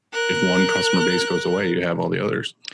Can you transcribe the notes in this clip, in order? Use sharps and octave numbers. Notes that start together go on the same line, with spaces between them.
A#4 F#6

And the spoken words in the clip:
if one customer base goes away, you have all the others.